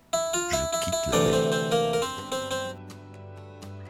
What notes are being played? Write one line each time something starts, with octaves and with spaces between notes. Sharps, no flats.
E4 E5
F4 F5
E4 E5
E4 E5
E4 E5
D2 C3 E3 A3 D4 D5
C4 C5
C4 C5
A#3 A#4
A#4
C4 C5
C4 C5
C4 C5